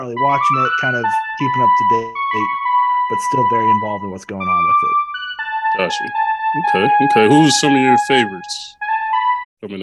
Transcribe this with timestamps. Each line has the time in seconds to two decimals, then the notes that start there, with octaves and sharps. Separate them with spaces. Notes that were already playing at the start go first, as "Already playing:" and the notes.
0.16 B5
0.29 C#6
0.41 D6
0.54 E6
0.65 F#6
1.04 A5
1.40 B5
2.15 C#6
2.31 B5
2.40 C#6
2.65 B5
4.40 D6
5.14 F#6
5.39 A5
5.64 A5
5.89 G#5
6.15 A5
6.39 A5
6.63 G#5
8.81 G#5
8.88 A5
9.13 B5